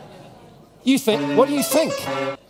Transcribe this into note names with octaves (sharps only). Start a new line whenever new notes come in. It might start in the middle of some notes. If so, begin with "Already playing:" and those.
C#3
E5
C5
C#5
C3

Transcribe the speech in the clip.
You think, What do you think?